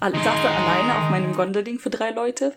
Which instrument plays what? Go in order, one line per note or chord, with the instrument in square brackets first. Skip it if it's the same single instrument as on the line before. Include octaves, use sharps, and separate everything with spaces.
[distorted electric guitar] D#3 C6 [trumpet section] G#3 D#4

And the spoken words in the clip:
saß dann alleine auf meinem Gondelding für drei Leute.